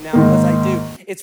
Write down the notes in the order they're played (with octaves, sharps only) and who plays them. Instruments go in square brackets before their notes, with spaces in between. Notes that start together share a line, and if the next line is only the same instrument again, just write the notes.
[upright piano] G#2 D#3 A#3